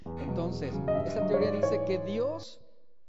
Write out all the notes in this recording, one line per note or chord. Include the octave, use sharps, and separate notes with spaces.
E2
B2 F#3
E2
C#3 F#3
D#5
G2 E5
D3 F#3 D#5
C#5
G#2 D5
E3 C#5